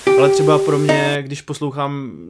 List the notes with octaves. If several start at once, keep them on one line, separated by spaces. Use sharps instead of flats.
G4
D#4